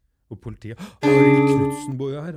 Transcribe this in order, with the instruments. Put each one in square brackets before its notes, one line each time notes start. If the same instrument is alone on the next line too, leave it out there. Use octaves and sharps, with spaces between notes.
[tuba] C#3 [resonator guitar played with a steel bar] D4 [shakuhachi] G#4